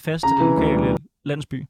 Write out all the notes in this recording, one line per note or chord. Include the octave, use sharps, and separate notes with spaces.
C#3 A#5
E3
D2
G3